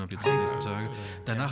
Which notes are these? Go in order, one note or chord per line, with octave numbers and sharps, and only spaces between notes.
G#4 A#5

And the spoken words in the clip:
habe jetzt ah, die nächsten Tage. Danach ja.